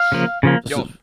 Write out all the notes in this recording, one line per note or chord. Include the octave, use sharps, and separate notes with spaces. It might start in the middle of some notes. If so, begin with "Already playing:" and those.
Already playing: F5
C#3 F3 A#3
C#3 F3 A#3